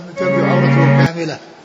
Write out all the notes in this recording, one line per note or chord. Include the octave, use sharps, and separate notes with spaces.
C#3 G3 A#3 C#4 C#5